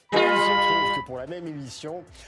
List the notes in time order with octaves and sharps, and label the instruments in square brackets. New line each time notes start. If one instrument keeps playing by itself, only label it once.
[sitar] G3 F4 [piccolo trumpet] B5